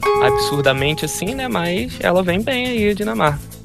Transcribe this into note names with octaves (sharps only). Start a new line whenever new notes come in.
G#4 C#6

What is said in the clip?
absurdamente assim, né, mas ela vem bem aí, a Dinamarca.